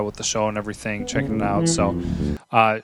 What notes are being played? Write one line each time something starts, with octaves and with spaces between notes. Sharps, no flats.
B3
C#3
A2
G#1
E3
F2
D1
D2